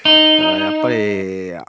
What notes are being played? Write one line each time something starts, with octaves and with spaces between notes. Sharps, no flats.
D#4